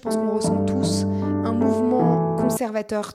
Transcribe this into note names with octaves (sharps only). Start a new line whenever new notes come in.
A3
G2
G2
D4
A3
E3
A3